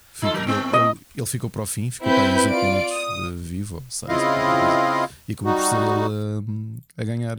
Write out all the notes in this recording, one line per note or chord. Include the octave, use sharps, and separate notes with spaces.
D#4 F4 A4
F#3 A#4
A2 B3 C4
D#5
C4 E4 B4 B5 G6
F4 D5 D7
D#6
C#3 C4 E4 F4 D#5 F5
G3 D#4 F#4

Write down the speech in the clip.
Fico, ele, ele, ele ficou para o fim, ficou para aí uns 8 minutos uh, vivo, ou 6 ou qualquer coisa. E acabou por ser ele a, a ganhar.